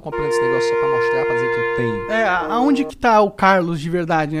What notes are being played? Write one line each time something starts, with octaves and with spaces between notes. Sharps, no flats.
F4 A#4
D#3